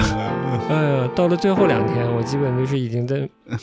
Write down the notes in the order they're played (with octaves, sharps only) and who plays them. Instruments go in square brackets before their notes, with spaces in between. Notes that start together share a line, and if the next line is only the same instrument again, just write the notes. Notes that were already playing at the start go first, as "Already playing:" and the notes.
Already playing: [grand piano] A#4 C5 D5 A5
G5
F5
[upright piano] C3 F3 A#3 [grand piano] G5
[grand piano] G5
A4
A#4
A#4
G5
G5
A5
[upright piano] E2 C3 E3 G3 A#3 [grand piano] G5
[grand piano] A5
A#5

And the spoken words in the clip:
呃 哎呀，到了最后两天，我基本就是已经在